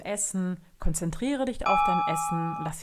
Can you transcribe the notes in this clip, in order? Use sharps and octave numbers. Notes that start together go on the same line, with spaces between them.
G#5 D6 E6 D#7